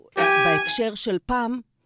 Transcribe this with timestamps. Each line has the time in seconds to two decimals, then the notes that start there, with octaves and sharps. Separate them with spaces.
0.17 G4 G#5